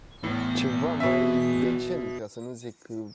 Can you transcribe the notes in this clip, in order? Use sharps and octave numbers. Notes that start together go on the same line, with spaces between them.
A2 E3 B3
B2 E5